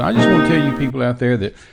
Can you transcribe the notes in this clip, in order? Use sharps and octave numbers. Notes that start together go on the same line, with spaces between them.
C3 A#3 D#4